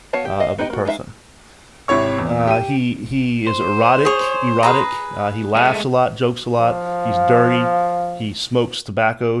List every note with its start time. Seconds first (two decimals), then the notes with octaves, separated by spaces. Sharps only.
0.13 B3 F#4 C#5 F5 A5
0.25 G4
0.40 D#5 F5
0.58 B3 D#4 G4 D#5
0.70 A#3 F#4
0.85 G#3 B3 D#4 E5 F5
1.88 G#1 C3 E4 C#5 C#6
2.19 E2
2.47 G4 D#7
3.47 C5
4.05 G#4 C#5
4.63 G#4 B4 A#5
5.55 G#3 A3
6.61 F3 F5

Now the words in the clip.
uh, of the person. Uh, he he is erotic, erotic. Uh, he laughs a lot, jokes a lot. He's dirty. He smokes tobacco.